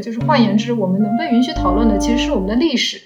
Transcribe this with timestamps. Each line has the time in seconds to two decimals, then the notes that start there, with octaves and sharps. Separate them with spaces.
0.21 C#3 A#3
1.00 F5
1.56 G#1 D4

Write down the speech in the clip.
就是换言之，我们能被允许讨论的其实是我们的历史。